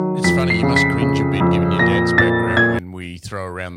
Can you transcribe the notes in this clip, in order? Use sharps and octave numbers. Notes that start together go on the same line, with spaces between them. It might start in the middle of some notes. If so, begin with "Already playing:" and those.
Already playing: D#3 F#3
F2 B6
C7
C#3
B6
C#3
F2
A#2 A#6
A#2 A6
A#2 G#6